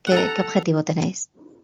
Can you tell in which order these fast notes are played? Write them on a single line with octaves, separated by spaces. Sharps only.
F#5 A4 A#5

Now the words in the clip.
¿Qué, objetivo tenéis?